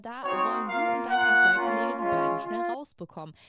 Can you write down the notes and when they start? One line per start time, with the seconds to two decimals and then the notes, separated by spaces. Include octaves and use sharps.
0.24 C4 D#4 F#4 C#5
0.67 A#3 F4 F5
1.10 A#3 F4 F#5
1.54 A#3 C#4 F4
1.98 G#3 C#4 F4
2.42 F4